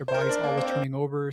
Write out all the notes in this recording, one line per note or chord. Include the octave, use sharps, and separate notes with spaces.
C5
A#4
D4
A#3
C4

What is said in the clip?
Our body's always turning over.